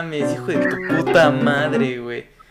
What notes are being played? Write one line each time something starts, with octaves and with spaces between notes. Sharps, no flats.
B2 C4 D4
F#3 C4 D4
C3 C#4 D#4
F#4 G#4
C3 C4 D4
A#3 C4
C3 C4
C#4
A#3 C4